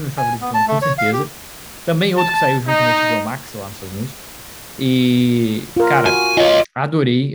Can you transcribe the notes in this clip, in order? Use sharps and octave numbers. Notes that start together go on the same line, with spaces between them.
G#5
B3
A5
A3
C#5
F5
G4
A5
D#4
F4 A#4
F#4 G#5
F4 C#5 D#5